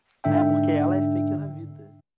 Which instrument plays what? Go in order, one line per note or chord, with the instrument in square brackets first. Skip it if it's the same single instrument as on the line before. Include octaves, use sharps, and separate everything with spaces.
[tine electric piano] G#2 D3 D4 E5 G5